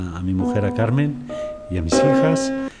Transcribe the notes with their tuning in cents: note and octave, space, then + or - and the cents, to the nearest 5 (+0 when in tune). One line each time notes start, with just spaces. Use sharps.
B3 -10
D#5 -30
C4 +40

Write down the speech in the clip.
a, mi mujer, a Carmen y a mis hijas